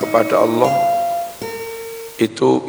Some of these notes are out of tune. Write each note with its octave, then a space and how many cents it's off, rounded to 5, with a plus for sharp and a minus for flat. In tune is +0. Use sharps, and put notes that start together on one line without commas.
D#4 +25
F5 -20
A#4 -40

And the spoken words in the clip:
kepada Allah, itu